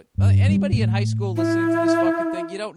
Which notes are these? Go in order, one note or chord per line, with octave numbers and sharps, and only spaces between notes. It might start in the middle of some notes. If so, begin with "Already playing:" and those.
G2
G3
A2
E4